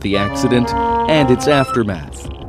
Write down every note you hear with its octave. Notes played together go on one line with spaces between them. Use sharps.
D5
C#3
A#3
C4
C4
E6